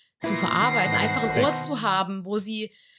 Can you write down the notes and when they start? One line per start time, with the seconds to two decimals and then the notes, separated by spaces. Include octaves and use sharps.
0.24 A#2 E4 B4 A#6 C7
0.62 B2 D#3 B4 C5 F#5